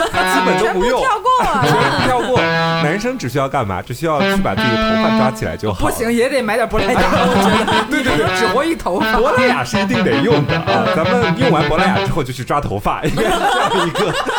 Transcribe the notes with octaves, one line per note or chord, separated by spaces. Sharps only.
F#3
D3
C#3
B2
E3
G3
A3
G3
F#3
F#3
G3
A3
A3
D3
F#3
A3
B3
G3
F#3
C#3
D3
E3
G3
F#3
F#3
E3
E3
D3
F#3
G3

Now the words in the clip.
基本都全部不用，跳过了。全部跳过。男生只需要干嘛？只需要去把自己的头发抓起来就好。不行，也得买点珀莱雅，我觉得 对对对只活一头发。珀莱雅是一定得用的啊！咱们用完珀莱雅之后就去抓头发，应该是这样一个